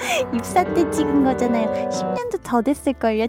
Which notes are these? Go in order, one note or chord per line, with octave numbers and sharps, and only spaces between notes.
B3 B4
F#2
F#2
G3
D#3 A4
F#2 A4
G#4
B3 A4
G3
B3 A#4
C5
B3
D5
B3 C#5
B3
F#3